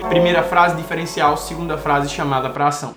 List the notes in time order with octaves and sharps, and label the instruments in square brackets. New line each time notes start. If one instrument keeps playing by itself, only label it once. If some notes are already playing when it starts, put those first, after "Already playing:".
[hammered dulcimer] F#3 A3 C5